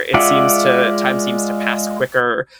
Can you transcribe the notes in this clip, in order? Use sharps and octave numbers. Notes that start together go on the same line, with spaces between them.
G#3 F4 D5 E5 F#5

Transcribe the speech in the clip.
It seems to time seems to pass quicker.